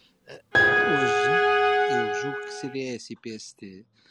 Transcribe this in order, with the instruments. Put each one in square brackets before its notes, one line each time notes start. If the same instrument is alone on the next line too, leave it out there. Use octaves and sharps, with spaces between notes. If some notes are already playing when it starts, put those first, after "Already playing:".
[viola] G#4 F#5 [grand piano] G#6